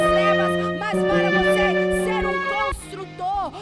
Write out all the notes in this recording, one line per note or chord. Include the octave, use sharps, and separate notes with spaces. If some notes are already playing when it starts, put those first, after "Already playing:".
Already playing: F3 D#5
F#3 D5
F3
F#3
C#5